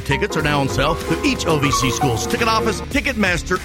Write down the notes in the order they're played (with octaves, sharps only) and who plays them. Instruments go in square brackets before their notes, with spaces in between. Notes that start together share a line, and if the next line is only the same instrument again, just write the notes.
[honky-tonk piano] G3 [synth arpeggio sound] A#5
[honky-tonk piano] C4 F4 G#4 B4
G3
C4 F4 G#4 B4
[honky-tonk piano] G3 [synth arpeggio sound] C#6
[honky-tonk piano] C4 F4 G#4 B4
G3
C4 F4 G#4 B4
[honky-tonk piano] A#2 [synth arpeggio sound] D6
[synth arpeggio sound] C#6
[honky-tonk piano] F3 A#3 [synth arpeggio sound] C6
[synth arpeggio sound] B5
[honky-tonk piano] A#2 [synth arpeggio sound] F#5
[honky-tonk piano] F3 A#3
A#2
F3 A#3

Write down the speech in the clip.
tickets are now on sale through each OVC school's ticket office, Ticketmaster,